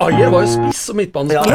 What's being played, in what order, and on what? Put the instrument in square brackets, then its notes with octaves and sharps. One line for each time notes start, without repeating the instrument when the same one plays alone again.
[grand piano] A#2 G#5